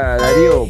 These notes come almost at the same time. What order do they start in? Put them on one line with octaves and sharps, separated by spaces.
C5 F5 B4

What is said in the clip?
Darío.